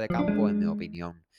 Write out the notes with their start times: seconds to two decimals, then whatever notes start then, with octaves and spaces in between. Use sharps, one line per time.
0.10 F3
0.19 D4
0.28 G#3